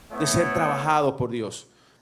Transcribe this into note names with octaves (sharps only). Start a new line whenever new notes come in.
A3 B3 E4 C#5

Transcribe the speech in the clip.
de ser trabajados por Dios.